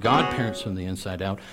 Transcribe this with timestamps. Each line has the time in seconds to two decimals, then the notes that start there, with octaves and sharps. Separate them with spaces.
0.05 G#4
0.14 B3 C#4 F#4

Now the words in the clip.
God parents from the inside out.